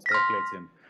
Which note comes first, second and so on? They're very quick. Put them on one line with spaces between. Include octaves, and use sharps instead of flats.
B6 A#6 F6 C6